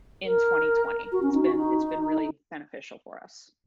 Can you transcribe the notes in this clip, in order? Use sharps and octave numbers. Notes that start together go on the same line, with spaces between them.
A#4
F#4
C#4
D#4
F#4
D#4